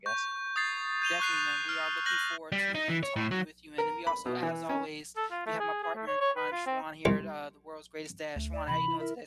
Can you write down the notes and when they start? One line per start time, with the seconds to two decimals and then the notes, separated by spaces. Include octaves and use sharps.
0.06 C#6 G6
0.56 D#6 G#6 A6 C7
1.02 G6 D#7 F7 G7
1.20 C#6 F#6 C7
1.69 F6
2.06 F#6 G6 A#6 F#7
2.52 G3
2.75 D#4
2.89 E3
3.03 C#5
3.16 A2
3.31 F#3
3.78 A#4
4.07 B5
4.26 B2
4.43 E3
4.69 C#4
5.17 A4
5.31 F4
5.46 A3
5.60 G#4
5.83 G#4
5.95 A3
6.07 C#5
6.21 C#5
6.36 B4
6.52 F4
6.66 C4
7.05 C2
8.36 D2 A3
8.53 D5
8.67 C3 E3 B5
8.88 E4
8.99 E4 A#4 E5 B5